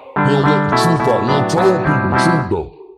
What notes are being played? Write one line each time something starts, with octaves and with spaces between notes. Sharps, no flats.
D3 G3 D4
D3 G3 D4
B2 A3 E4
B2 A3 E4
A2 F#3 B3 D4
A2 F#3 B3 D4
B2 G3 C4 E4
B2 G3 C4 E4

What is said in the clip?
He don't want the truth out. He don't told people the truth though.